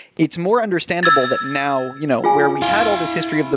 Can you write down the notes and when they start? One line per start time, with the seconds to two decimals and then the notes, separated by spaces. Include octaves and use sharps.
1.03 E6 G#6 A6
2.24 F4 G#4 G#5
2.62 E4 F5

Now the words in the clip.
it's more understandable that now, you know, where we had all this history of the